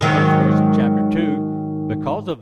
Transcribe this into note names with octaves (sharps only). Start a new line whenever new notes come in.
G#2 D#3 F#3